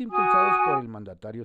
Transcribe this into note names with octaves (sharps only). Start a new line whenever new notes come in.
F#4 G#5 D#6